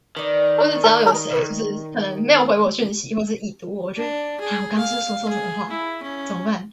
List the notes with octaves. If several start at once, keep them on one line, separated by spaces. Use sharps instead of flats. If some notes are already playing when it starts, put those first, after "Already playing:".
D#3 B4 D5
D4
G#4
F5
G#4
E4
C#4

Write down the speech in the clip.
或是只要有谁就是可能没有回我讯息，或是已读我，我就会啊，我刚刚是说错什么话，怎么办？